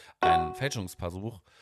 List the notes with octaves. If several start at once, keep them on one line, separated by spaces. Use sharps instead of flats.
F#4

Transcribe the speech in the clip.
Ein Fälschungsversuch